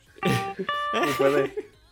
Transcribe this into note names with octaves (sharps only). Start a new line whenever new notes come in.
G4
D5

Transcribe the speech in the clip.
y fue de...